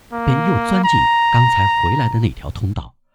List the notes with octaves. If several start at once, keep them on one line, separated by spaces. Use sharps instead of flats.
A#3
A#5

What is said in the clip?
便又钻进刚才回来的那条通道，